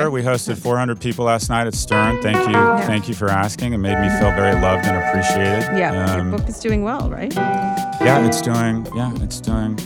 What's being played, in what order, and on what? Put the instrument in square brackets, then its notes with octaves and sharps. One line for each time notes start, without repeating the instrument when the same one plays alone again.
[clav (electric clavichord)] B4
F#4
A#3
[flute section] A4 D#5 F#5
[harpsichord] B2 [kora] G3 [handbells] G5 F#6
[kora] E3 G4 B4
[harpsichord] A#3
[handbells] C6